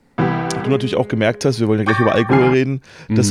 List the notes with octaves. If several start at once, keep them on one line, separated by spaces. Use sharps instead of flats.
C2 E3 B3 G4
G#3
G5 C#6 D6 G6 A6 A#6
G#1 D2 F3 G#5 F6 C7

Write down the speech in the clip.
du natürlich auch gemerkt hast, wir wollen ja gleich über Alkohol reden, dass Mhm.